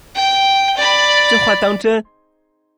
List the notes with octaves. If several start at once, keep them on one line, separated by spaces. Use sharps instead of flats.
G5
D5 B5